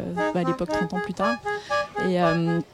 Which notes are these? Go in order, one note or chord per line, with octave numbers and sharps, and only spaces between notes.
D#4 G#4
C4
D#4 G#4
G#4
D5 G#5
G#4
D5 G#5
G#4
D5 G#5
G#4